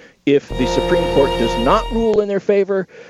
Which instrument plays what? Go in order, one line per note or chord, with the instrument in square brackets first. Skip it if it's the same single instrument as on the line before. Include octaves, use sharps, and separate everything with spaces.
[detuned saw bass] E1 [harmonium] F3 [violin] A#4 A#5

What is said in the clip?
If the Supreme Court does not rule in their favor,